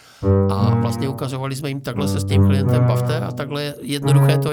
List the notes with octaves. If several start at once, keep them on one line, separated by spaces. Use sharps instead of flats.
G2
A#2
G2
G2
B2
C#3